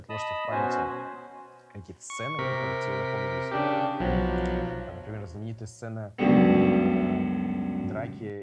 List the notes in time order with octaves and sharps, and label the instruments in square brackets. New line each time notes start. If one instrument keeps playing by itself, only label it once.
[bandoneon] D#5 A5 B5 D#6
B2 C#4 F#4 C5 G#5
[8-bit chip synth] C#6
C3 A#4 B6
C#3 D4 G4
B1 F3 F#3
[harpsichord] C#2 F#2 B2 D3 G3 B3